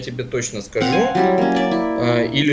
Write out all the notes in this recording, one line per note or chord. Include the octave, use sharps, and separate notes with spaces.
C4 F5 F#5
F5 F#5 G#5
F#3 G3 E4
A#3 C#4
D5 E5
E4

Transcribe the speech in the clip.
тебе точно скажу. Э, или